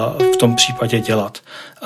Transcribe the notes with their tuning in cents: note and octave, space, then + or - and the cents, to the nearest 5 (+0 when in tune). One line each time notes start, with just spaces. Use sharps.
F#4 +15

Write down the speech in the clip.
v tom případě dělat.